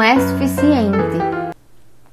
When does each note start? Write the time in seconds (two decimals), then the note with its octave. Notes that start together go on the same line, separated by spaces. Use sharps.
0.16 F#2 B4
0.57 F#2 C5
0.93 A4
0.98 E3 G#4
1.20 G4
1.32 F4